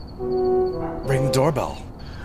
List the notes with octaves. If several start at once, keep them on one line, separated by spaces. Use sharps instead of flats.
G1 D#2 B3 F#4
A#2 E3
E4 G4 A#4 C5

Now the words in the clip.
ring the doorbell.